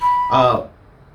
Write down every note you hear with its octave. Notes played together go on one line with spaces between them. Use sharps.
B5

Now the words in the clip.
uh,